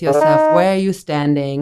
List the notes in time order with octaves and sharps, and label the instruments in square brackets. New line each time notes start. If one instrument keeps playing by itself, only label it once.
[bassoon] C#3
D3
D#4